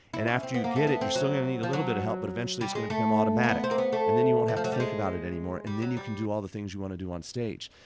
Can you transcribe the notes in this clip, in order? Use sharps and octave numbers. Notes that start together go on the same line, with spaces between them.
E4
C#4
C4
B3
A#3
A3
B3
C4
F#3
F3
F#3
G3
G#3
A3
A#3
B3
C4
A#3
B3
A3
E3
F3
F#3
G3
G#3
G3
F#3
G3